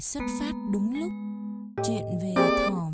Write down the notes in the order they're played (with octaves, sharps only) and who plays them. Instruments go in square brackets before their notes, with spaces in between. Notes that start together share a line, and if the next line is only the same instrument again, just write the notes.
[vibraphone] G#3 A#3 [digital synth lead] B3
[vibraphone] G#3
[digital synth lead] A2 [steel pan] G4 [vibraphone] D#5
[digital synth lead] A#3 [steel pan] C4 G4 G#4 [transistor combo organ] D5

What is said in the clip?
xuất phát đúng lúc. Chuyện về thỏ